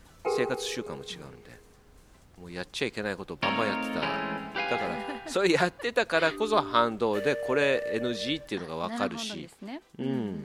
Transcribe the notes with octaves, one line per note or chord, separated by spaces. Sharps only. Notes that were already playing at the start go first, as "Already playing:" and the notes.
G4 G#4 A#4 B4 G5 G#5
A3 C4 D#4 F4 A#4 C#5
E3 G#3 A3 C4 C#4 E4
G4 B4 F5 G#5
D4 G4 D#6
A#4 D5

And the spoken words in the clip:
生活習慣も違うんで。もうやっちゃいけないことをバンバンやってた。だから それやってたからこそ反動でこれ NG っていうのが分かるし。